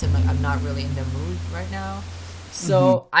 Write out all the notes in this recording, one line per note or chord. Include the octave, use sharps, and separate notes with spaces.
F2 B3